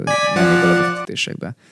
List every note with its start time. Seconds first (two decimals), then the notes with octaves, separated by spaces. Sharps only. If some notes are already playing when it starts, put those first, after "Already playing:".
0.07 D5 G#5 B6
0.36 F3 F#5